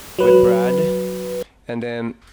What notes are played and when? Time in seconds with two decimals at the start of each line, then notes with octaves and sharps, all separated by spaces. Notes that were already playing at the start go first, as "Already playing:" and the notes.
0.19 F#3 B4